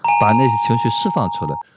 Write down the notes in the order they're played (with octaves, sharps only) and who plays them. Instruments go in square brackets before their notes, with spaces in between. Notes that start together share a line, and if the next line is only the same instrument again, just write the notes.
[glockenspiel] G#5 A#5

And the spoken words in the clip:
把那些情绪释放出来。